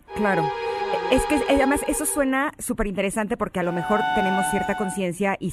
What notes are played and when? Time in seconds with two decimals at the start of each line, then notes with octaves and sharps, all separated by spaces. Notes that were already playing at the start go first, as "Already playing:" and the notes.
0.11 G4 G#4 A#4 B4 G#5
3.68 F#5 A5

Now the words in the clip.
Claro. es que además eso suena súper interesante porque a lo mejor tenemos cierta conciencia y